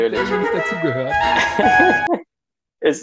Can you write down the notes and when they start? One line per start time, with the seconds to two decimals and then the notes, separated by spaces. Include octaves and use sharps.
0.16 B4
0.30 G#4
0.43 A#4
0.56 E5
1.10 G#5
1.21 A#5
1.32 G#5
1.63 F#5 G#5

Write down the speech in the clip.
der natürlich. irgendwie nicht dazugehört. es